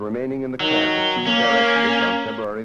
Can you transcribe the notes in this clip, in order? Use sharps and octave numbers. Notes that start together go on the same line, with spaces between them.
D#3 F#3
A#3 C#4